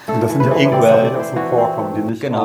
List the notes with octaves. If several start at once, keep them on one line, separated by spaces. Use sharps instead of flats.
A3 A4
E3
B4
E3
C4 D5
F#5
A3
D5
E3 C5
E3 F#4
C4
A3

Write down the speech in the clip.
Und das sind ja auch alles Sachen, die aus dem Core kommen, die nicht genau.